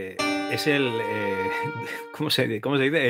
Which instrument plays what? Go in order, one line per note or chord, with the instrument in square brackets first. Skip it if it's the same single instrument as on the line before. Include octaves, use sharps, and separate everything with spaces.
[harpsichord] D4 [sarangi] G4
[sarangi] A#4